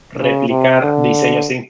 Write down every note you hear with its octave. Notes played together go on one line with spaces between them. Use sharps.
C#3
C3
D3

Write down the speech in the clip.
replicar diseños en